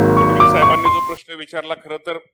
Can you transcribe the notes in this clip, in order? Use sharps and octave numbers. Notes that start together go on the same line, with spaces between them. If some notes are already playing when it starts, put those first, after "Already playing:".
Already playing: G#1 G#2 D#3 F#3 A#3
C#6
D6
C#6
C6